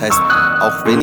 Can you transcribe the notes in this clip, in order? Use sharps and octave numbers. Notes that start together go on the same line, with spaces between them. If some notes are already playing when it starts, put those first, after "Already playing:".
Already playing: D#3
C#6 E6
D#6 F#6
A#2